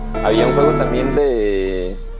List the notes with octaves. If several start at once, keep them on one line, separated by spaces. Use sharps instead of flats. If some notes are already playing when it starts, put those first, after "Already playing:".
Already playing: D2
E4 A4
D3 F#3
E4 A4
E2 E4
D4
D3 F#3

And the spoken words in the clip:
Había un juego también de,